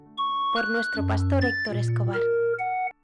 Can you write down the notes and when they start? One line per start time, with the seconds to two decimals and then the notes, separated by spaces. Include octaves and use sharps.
0.17 C#6
0.56 F#6
0.97 F#2
1.41 A6
1.71 A#2
2.14 A#4
2.59 F#5